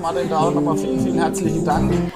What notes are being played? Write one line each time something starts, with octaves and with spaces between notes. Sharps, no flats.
G4
G3
D3
D4
G3
C4
A2
G3
G3
A2
F3
C2
F3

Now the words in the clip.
Martin, da auch nochmal vielen, vielen herzlichen Dank.